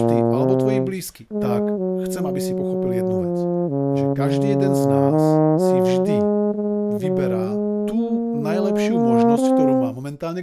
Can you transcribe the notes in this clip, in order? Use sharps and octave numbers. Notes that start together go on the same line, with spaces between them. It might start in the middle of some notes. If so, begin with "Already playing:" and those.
Already playing: A#2
C3
G#3
F#3
F3
C#3
C#3
D#3
F#3
G#3
G#3
F#3
G#3
A#3
G#3
A#3
C4